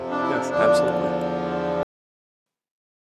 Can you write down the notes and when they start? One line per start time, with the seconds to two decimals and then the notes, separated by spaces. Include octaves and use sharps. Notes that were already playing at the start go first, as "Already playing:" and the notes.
Already playing: F2 C3 F3
0.10 D4
0.21 E4
0.32 D4
0.51 E2 D3 F3 D4